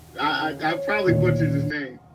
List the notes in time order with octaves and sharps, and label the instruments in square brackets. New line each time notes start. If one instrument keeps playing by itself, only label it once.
[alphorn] C#3
C#5
[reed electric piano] D2 A#2 D#3